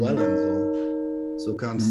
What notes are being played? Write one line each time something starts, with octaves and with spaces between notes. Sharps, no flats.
D#4 A#4 C#5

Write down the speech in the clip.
Wellen. So, so kam es mhm.